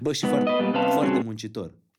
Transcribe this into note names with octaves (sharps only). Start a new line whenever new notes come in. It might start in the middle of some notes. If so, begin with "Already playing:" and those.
G#2 B3
B4 D#5
A#2 G3 B3
C3 C#4 B4 C5 F5 A5
G3 C4 C#4 F#4 G#4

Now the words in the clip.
Bă, și foarte, foarte muncitor.